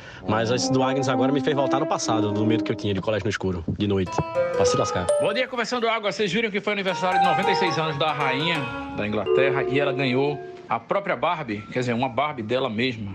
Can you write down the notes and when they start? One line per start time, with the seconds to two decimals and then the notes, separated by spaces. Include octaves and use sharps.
0.21 F#2
0.58 C4
1.52 E4
2.02 G3 G#3 D4 D#4
4.07 E4
4.35 F3
4.54 B4
4.67 G#4
4.88 A4
6.88 A#4
7.12 G5
7.24 G#4
7.43 A#4
7.67 C#5
8.08 B3
8.20 A#4
8.40 B4
8.55 C#4
9.26 F4 F#4 A4 F7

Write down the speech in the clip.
Mas esse do Agnes agora me fez voltar no passado, do medo que eu tinha de colégio no escuro, de noite. Pra se lascar. Bom dia, conversando água. Vocês viram que foi aniversário de 96 anos da rainha da Inglaterra e ela ganhou a própria Barbie, quer dizer, uma Barbie dela mesma.